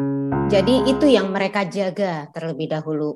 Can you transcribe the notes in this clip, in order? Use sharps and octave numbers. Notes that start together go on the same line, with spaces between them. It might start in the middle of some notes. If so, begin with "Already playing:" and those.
Already playing: C#3
C#2
G#3